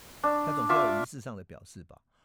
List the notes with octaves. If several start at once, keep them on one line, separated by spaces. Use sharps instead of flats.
D4
F4 E5 D6